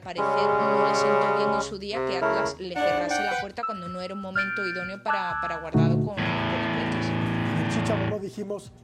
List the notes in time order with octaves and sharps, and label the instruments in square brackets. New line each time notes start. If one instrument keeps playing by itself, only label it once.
[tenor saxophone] C#3 [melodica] G3 G#3 C#4
[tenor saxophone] C3
[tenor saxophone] C#3 [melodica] A3 E4 A#4
[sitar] G#2 D4 [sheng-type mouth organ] F#5
[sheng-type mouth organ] F#5 G5
[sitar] B4
[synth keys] E6
F6 G6 A6 D7
A5 D6 E6 F#6 G#6
A#2 D3 A3 D#4 F#4
[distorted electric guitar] E2 A2